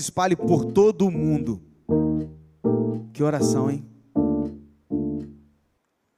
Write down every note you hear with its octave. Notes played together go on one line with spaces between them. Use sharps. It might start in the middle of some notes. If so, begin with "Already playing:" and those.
A#2 A3 C4 F4 A4
D#2 D#3 A#3 D#4
D#2 D#3 A#3 D#4
A#2 A3 D#4 G4 A#4
A#2 A3 D#4 G4 A#4
D#2 D3 A3 D4 F4
D#2 D3 A3 D4 F4